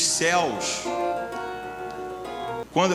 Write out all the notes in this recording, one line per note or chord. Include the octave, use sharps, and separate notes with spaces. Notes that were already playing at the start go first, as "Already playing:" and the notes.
Already playing: D#4
D2
D2
G#2 D4
F3
D#4
G#2
F3 D4 F4
F3
A#3
D2 F#4 A#4
D2
D2
D2
D3
F#3
B3 F4 G#4
B2
A#4